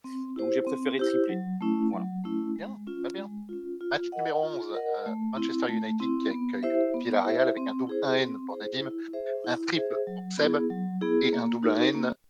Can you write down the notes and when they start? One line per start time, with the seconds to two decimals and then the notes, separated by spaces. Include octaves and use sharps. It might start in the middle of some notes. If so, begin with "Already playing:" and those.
0.04 C4
0.36 E4 G4 C5
0.67 C4
0.99 E4 G4 C5
1.29 F#3
1.61 A3 C#4 E4
1.93 F#3
2.24 A3 C#4 E4
2.56 G#3
2.87 C#4 F4
3.17 G#3
3.49 C#4 F4
3.81 F4
4.12 A#4 D#5 F#5
4.43 F4
4.74 A#4 D#5 F#5
5.06 A3
5.37 C4 E4
5.69 A3
6.00 C4 E4
6.31 B3
6.63 E4 G4 C5 E5
6.94 B3
7.25 E4 G4 C5 E5
7.57 C4
7.87 E4 G#4 C5
8.19 C4
8.51 E4 G#4 C5
8.82 E4
9.13 G#4 C5 E5
9.44 E4
9.76 G#4 C5 E5
10.07 F#3
10.38 B3 E4 G#4
10.70 F#3
11.01 B3 E4 G#4
11.33 A#3
11.63 D#4 F#4 A#4
11.95 A#3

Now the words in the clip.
donc j'ai préféré tripler. Voilà. Bien, très bien. Match numéro 11, Manchester United qui accueille Villarreal avec un double 1N pour Nadim, un triple pour Seb et un double 1N